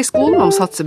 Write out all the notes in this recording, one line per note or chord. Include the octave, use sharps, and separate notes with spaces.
D#5
G#4
A4
F5
G4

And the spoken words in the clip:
i skolen, man må satse